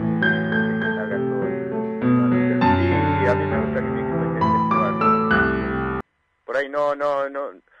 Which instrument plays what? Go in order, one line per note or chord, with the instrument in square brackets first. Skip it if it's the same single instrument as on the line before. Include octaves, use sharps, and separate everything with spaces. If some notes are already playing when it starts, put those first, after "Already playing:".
Already playing: [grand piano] A2 E3
F#3 G6
A3 G6
A3 G6
C3
F#3
A3
B2
F#3
F#2 A5
D3
G3
D2
C3
E3
A2 B5
F#3 D6
A3 E6
C2 F#6
C3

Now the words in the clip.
De, que salga todo lindo. Claro. Pero sí, a mí me gusta que mi equipo intente jugar, no, por ahí no, no, no.